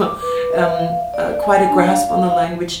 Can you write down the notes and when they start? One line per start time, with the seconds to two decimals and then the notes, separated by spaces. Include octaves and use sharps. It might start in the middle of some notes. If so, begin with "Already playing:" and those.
0.04 D6
0.22 B4
0.53 E5
0.73 F5
1.14 D5
1.43 G#5
1.69 D4
1.87 F5
2.09 F5
2.30 F5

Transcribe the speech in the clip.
a, um, uh, quite a grasp on the language